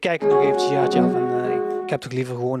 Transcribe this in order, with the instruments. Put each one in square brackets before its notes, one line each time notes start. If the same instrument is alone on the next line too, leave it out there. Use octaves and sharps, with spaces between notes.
[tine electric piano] G#3 C#4 [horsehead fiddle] G#4
[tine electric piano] C#4 F#4
G#3 C#4
[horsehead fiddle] F#4
[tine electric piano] G#3
F#3 B3
G#3
[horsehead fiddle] F#4
[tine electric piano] G#3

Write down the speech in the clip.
kijk het nog eventjes jaartje af. En ik, ik, heb toch liever gewoon